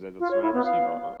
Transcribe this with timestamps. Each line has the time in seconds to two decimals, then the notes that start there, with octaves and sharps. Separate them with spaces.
0.20 F4
0.31 C#5
0.42 E4
0.54 B3
0.65 F5